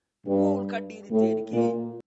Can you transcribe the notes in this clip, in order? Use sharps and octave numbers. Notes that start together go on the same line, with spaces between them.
G2
A2
A#2